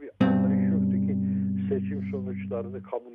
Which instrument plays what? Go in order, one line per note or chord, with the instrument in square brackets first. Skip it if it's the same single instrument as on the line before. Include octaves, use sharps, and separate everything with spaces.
[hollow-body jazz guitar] G2 B2 C4